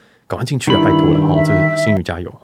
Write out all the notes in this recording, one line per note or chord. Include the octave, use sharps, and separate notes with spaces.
G2 D#3 E4 B5
E5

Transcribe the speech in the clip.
赶快进去了，拜托了哈。这个新宇加油！